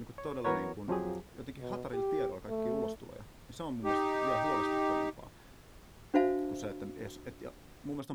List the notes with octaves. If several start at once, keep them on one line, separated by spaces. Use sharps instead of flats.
C#5
E3 B3 F#4 A#4 B4 C#5
F2 F3 F#3 G4 G#4
B2
G4
A3
D#4 G4
D4 F#4 C5 E5 F5 A5